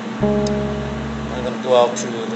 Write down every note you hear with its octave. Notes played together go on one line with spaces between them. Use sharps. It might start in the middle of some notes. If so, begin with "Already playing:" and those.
C#2 G#3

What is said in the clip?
I'm going to out through